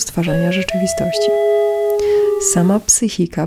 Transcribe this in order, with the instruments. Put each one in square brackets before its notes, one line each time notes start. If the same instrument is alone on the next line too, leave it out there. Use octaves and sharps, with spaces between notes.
[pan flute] C#5
E5
[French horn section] G#4
[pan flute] G4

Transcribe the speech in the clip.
stwarzania rzeczywistości. Sama psychika